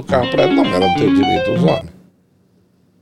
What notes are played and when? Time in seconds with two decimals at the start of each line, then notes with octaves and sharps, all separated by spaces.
0.09 F#2
0.23 C4
0.38 F#4
0.50 C#4
0.64 C4
0.82 G5
0.95 D3
1.07 C#4
1.23 F#5
1.36 C5
1.56 F3
1.68 E5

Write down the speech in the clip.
do carro para ela. Não, mas ela não tem o direito dos homens.